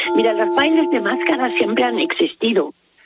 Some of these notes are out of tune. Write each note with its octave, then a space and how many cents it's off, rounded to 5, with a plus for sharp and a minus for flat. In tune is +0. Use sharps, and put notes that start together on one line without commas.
F4 -5 E5 -30 A5 +0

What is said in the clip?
Mira, los bailes de máscara siempre han existido,